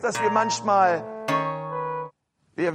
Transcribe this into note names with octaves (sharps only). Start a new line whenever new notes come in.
A#2 A#5
A3
D#3 C#4 C#5
B4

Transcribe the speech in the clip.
dass wir manchmal wir